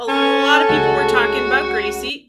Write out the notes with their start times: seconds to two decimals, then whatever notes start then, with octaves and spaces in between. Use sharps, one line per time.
0.08 C#4 A4 C6
0.69 C#2 A3 F#4 G#5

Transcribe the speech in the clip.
a lot of people were talking about Gracie.